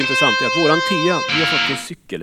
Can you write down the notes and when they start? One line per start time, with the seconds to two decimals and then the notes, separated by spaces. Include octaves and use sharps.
0.01 C5
1.29 A#3 E4